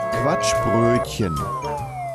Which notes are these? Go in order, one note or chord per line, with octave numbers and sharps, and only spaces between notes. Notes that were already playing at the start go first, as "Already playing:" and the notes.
Already playing: F#3 C#5 E5
G#2
F#3
F#3
F#2